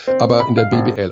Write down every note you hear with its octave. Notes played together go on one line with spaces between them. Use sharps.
C4
C4
B5
F5
G#1